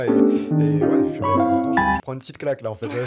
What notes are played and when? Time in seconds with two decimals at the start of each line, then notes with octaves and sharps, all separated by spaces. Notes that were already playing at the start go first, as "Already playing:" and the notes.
0.08 A3 B3 C#4 D4 G4 A4
0.51 D#3 D4
0.81 C#4 D#4 F4 G4
1.21 G2 C#5 B5 C#6
1.35 C4 E4 F5
1.77 D2 G3 G5 G#5 B5 A6